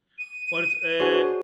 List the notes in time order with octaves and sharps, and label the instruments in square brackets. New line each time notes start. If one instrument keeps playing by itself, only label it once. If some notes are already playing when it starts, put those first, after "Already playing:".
[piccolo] D#7
[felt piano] D4 C5 [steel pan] F#4 G#4 C#5